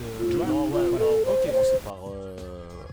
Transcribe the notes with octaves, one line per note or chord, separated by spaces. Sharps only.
F4
D#4
F4
A4
C5
D5
C5